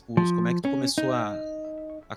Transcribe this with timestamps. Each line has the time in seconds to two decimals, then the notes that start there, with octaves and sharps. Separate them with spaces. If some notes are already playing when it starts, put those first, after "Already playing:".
0.17 F3
0.65 C#4
0.98 D#4